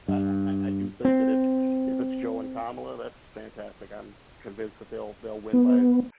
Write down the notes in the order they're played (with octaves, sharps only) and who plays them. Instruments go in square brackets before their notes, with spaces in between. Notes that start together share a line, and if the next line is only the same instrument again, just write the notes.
[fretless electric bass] G2
C4
[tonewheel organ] B3